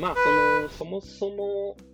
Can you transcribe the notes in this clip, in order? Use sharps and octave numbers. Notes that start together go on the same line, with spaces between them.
B4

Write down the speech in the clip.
まあ、その、そもそも